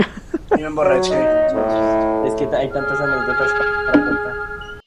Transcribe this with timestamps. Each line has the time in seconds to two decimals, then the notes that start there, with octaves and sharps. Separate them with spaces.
0.83 F#3
1.10 D#4
1.55 A2
2.71 G#4 F6